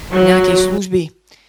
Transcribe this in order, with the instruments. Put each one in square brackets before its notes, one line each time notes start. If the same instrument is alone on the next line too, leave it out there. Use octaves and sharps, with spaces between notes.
[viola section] F#3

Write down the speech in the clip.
nejakej služby.